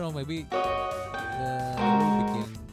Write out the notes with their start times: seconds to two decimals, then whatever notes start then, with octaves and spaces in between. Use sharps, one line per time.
0.52 F#4 C#5 D#5
1.14 G5
1.77 G#3 F#4 A#4 C5